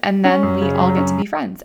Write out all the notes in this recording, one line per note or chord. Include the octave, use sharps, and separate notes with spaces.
C#4
F#2
C#3
F#3
C#4